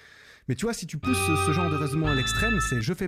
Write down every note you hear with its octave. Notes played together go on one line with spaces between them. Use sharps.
F#2 G4 D#6
A1 E6 A6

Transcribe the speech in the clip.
Mais tu vois, si tu pousses ce, genre de raisonnement à l'extrême, c'est je fais